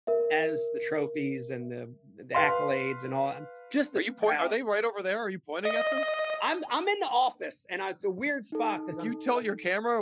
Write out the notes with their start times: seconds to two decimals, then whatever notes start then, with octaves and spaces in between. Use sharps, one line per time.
0.07 A#4 E5
2.34 B4 F5 C6
5.65 D#5
8.52 D#4 A4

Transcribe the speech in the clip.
as the trophies and the the accolades and all. I'm just Are you point? Are they right over there? Are you pointing at them? I'm I'm in the office, and it's a weird spot because you tell your camera,